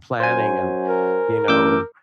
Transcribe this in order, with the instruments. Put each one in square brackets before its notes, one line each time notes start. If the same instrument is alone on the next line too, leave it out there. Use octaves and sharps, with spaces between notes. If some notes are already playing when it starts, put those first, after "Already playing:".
[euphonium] F#2 [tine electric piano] C5 G#5
[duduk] A#4
[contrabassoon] A1 [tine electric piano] D6 E6 G6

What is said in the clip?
planning. And, you know,